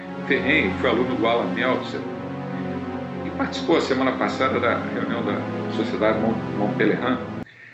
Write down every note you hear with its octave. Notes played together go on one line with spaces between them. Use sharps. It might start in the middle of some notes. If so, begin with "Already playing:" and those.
Already playing: F2 C#3 F#3 C#4
C4
A#2 F#3
F#2 C#3 F#3 B3
C4
F2 C#3 F#3
G2 E3 G#3 C4
C#4
A2 F3 G#3 B3
F2 C3 E3 G3
A2 F3 G#3 B3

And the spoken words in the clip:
ferrenho, fui aluno do Alan Meltzer né? e participou a semana passada da reunião da Sociedade Mont Pelerin.